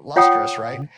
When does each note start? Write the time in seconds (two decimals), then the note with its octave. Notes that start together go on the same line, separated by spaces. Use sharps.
0.16 F4 C#5 F#5 G5 D#6